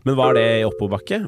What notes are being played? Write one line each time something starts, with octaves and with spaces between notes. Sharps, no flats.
F#4 A4 C5